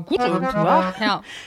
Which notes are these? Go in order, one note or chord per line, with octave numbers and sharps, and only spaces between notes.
B3
F#3
C4
G#3
F#3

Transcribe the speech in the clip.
gut, äh, ja. Ja.